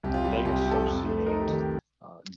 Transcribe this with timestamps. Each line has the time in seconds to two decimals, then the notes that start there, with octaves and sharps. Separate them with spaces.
0.03 C2 G4
0.14 F4
0.24 G3 G4
0.34 F4
0.45 C2 G4
0.59 G4
0.65 C3
0.71 A4
0.85 F2
1.06 A3
1.26 D#4 A#4
1.40 G4
1.47 D#3
1.54 G4